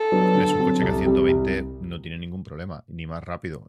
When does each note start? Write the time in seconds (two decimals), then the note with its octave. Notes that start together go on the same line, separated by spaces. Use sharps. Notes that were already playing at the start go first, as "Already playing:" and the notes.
Already playing: A4
0.12 F#3 B3 D4
0.34 D3
0.58 F#3 C4
0.81 C2
1.05 C3 G3
1.28 C2